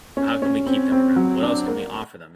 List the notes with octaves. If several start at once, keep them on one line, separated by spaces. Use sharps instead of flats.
C#4
C#4
C4
C4
F#3
D4
A#3